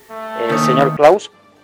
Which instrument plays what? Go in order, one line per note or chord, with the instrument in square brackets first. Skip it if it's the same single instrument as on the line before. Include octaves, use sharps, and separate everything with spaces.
[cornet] A3
[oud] D#3 C#5 [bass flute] A#3 [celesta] D4 D#6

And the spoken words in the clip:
eh, señor Klaus